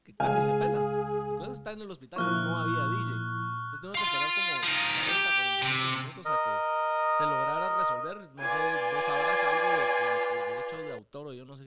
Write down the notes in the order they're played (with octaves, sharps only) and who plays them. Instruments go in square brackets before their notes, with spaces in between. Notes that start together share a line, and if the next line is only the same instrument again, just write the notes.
[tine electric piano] C#2 [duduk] G#4 [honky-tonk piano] F5 G#5 F6
[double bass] A#2 [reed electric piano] F3 A#3 E4 [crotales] C#6 F6 F#6
[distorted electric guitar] F5 C6
F3 D#4
G4
C3
[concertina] A#4 D#5
[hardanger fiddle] F4 B4 [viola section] D5 G#5